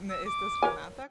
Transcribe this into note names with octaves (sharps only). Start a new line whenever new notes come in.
E6
D6
A#4 C#5 G#5